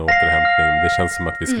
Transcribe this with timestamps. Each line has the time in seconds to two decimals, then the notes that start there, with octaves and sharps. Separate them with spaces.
0.08 F5 A#6 C7
0.45 F6